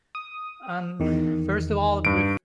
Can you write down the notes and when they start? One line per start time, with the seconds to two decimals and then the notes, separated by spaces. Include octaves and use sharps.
0.15 D#6
1.00 E2 D#3
2.05 G2 D7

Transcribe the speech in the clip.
And first of all, a brief